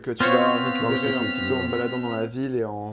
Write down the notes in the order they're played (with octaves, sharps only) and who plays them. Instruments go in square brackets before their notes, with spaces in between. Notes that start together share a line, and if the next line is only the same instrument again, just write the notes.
[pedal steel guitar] B3 C4 [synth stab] F4 C5 C#5 [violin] F6 B6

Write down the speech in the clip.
que tu vas Non, récupérer un petit peu en baladant dans la ville et en